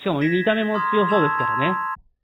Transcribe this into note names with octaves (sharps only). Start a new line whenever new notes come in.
G#6 A#6 B6 E7
A#5 C6 D6 D#6 F6 G#6
A5 C#6 E6 G#6 E7 F7
A5 A#5 C6 G#6 F7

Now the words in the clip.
しかも見た目も強そうですからね。